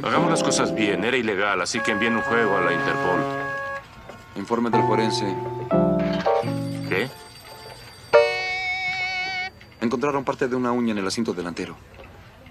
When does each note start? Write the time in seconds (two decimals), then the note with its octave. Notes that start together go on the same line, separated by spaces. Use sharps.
0.14 E3 F3 G3 G#3 C4 D4
1.77 C#5 G#5
2.27 C#3
4.73 B2 F4 F#4 A5
5.71 C#2 F3 G3 D4 E5
6.26 A4 A#4 C#5 D5 E5 G5
6.43 A#2 E3 C#4
8.14 F#4 A#4 D5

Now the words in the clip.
Hagamos las cosas bien. Era ilegal, así que envíen un juego a la Interpol. Informe del forense. ¿Qué? Encontraron parte de una uña en el asiento delantero.